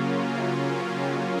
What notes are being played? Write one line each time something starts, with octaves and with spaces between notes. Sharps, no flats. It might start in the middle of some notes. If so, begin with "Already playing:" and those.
Already playing: C#3 F#3 A#3 C#4 F4